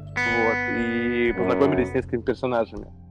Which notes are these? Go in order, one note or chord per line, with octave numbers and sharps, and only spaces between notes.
B3
F#2